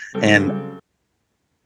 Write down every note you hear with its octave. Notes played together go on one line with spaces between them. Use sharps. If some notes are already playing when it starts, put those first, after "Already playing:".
C#3 F#3 G3 C4 A4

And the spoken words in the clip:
and